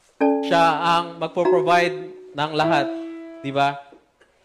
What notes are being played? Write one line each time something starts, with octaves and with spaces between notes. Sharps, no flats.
C#4 A4 D5 A5
D#4 F#4 F5 A#5
E4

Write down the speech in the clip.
siya ang magpo-provide ng lahat. Di ba?